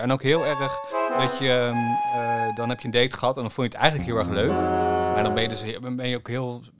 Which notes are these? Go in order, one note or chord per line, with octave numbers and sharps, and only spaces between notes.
C#5 A5
E4 G#4 C5
B3 C4
G#5
F2
G#2 F#3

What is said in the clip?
En ook heel erg dat je, ehm, eh, dan heb je een date gehad en dan vond je het eigenlijk heel erg leuk. Maar dan ben je dus ben je ook heel